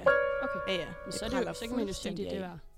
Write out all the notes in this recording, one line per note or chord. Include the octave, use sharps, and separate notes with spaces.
B4 C#5 D5 C#6 F6 G#6